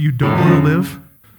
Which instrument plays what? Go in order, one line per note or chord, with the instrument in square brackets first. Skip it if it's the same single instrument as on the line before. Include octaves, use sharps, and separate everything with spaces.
[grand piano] A2
E2
F3
F#2
C#3